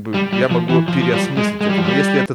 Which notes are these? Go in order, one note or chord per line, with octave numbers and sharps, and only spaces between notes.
G3
G3
F3
E3
F3
F3
G3
G#3
G#3
G3
F3
G3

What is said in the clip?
бы я могу переосмыслить это. Но если это